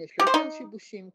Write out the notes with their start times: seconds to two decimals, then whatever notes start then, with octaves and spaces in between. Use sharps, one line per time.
0.20 G4
0.27 C5
0.34 D#4